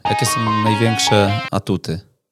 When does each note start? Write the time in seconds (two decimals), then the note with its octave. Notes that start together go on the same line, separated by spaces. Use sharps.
0.05 D#4 G#5
0.26 C#6
0.47 C6
0.66 C#4 A#5
0.86 F#5
1.07 G#5
1.27 C4 F5